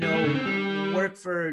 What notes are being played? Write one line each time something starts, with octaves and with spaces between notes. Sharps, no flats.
G3
A3
C#3
C4
G3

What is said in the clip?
know, work for